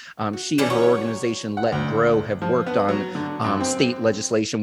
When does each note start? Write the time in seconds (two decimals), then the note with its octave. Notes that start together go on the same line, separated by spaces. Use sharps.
0.33 F#4
0.58 E3 C#4 D4
0.70 F#3 E4 G4 C#5
1.57 F#5
1.72 D2
2.42 F3
2.66 B3
2.89 F#3
3.15 D3
3.44 F#2
3.60 C4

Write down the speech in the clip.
Um, she and her organization, Let Grow, have worked on um, state legislation.